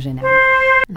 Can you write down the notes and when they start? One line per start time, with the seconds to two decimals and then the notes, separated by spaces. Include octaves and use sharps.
0.22 C5